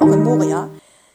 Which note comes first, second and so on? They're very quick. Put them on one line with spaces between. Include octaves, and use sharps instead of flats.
D#4 D#3 G3